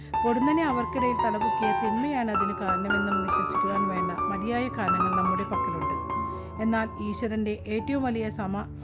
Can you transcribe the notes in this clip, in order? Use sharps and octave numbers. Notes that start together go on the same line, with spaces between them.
A5
B5
C6
B5
A#5
A5
G5
A5
E6
D#6
E6
F6
E6
D6
D#6
C#6
C#6
C#6
D6
E6
D#6
D6
C#6
C6
C6
C6